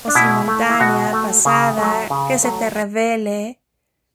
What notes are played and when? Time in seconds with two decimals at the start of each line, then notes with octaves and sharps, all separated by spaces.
0.08 D4
0.15 B2 E4
0.48 A3
0.70 E4
0.80 B2 F#4
1.13 A3
1.45 C#3
1.78 F#3 A3
2.10 C#3
2.43 F#3 A3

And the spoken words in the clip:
o simultánea, pasada, que se te revele,